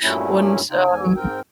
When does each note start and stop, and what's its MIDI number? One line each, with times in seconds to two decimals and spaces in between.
0.01 0.60 43
0.01 0.60 46
0.01 0.60 54
0.01 0.60 57
0.01 0.60 61
0.01 0.60 64
0.71 0.86 49
0.71 0.86 63
0.71 0.86 65
0.71 0.86 79
0.87 1.13 40
0.87 1.13 44
0.87 1.13 80
1.16 1.40 44
1.16 1.40 60
1.16 1.40 70
1.16 1.40 79